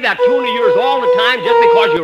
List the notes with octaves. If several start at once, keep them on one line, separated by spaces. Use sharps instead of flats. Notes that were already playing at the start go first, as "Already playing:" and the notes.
B4
B4
B4
A#4